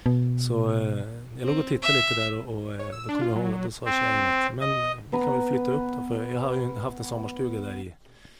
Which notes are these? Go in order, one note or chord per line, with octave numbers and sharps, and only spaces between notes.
B2
C4
E5
C#5
E6
D4
F4
F#3
F#3
C4
D#5
B3 B4 A#5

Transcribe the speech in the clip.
Så eh, jag låg och tittade lite där och, och eh, då kom jag ihåg att då sa tjejen att men vi kan väl flytta upp då. För jag har ju haft en sommarstuga där i